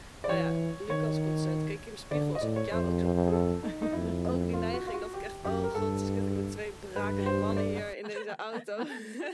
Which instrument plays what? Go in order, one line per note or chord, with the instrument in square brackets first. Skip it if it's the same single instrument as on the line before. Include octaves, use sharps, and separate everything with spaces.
[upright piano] D5
[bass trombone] E3 [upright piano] C#5
[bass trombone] D#3 [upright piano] C#5
[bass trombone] D3 [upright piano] D5
[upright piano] D#5
[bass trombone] A2 [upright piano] D5
[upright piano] C#5
[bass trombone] F2 [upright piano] C5
[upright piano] G#4
A4
D#4
D#4
[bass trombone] F2 [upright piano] E4
[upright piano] F4
F#4
F4
F#4
G4
[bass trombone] F#2 [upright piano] G4
[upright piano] A#4
[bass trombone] G2 [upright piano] A4
[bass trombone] G2 [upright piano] B4
[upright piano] C5
D5